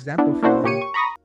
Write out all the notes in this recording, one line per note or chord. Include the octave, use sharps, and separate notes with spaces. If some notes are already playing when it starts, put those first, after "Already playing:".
B3 D4 E4
A#3 C#4 D4 E4 F#4 C5
A#2 A#3 G4 C#5 C#7 D#7
C#6
A#5 B5 C#6 D#6 A#6